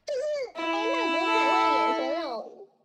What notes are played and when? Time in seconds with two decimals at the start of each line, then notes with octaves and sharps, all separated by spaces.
0.55 E4
1.27 A4